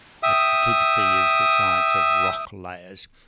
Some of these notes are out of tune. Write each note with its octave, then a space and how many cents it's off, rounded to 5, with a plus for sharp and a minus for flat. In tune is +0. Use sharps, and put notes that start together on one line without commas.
E5 +0 G5 +0 D#6 +0